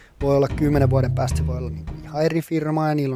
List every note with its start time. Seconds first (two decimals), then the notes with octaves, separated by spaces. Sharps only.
0.21 C#4
0.50 A1 E2
0.73 G1 C3
1.31 D#2
1.87 D#3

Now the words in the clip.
voi olla kymmenen vuoden päästä se voi olla niin kuin ihan eri firma ja niillä